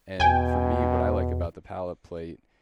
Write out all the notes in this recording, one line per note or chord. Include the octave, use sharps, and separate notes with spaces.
E2 B2 G5 G#5